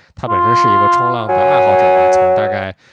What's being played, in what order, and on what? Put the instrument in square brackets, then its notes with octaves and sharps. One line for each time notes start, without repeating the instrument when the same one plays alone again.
[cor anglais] F4
[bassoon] F#3 [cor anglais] G#5